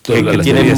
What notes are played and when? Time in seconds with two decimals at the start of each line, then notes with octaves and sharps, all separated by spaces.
0.17 E3
0.59 D#4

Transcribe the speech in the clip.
que, todas que las tienen un